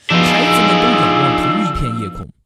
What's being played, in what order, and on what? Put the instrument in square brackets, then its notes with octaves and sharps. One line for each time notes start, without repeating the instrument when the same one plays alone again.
[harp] F3 B3 F#4 [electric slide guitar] D4 D#4 F4 [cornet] G#4 [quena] E6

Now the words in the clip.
孩子们都仰望同一片夜空。